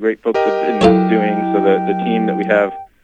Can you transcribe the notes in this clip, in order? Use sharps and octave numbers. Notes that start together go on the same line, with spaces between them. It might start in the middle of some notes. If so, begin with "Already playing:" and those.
G4 A#4 D#5 G5
F#3 E4 F4 A4 C#5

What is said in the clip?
great folks have been doing. So the the team that we have